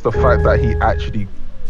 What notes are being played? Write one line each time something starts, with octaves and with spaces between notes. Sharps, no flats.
A1 D#2 A2 G#4 G#6